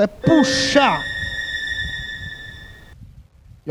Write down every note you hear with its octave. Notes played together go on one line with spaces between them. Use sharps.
C#4 D4 C5 A6 A#6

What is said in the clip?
vai puxar. E